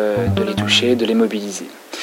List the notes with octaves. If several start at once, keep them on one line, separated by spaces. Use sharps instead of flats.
A#2
G2
G3
G3
G#2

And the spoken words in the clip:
les toucher, de les mobiliser.